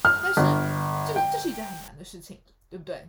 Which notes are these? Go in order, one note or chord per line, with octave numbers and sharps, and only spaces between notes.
F6
G1
G5